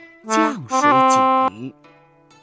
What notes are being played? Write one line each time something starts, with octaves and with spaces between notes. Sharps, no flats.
A3
C4
D4
C4